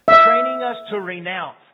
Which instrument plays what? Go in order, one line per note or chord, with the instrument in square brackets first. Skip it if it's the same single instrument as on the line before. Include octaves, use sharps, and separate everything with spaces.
[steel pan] E5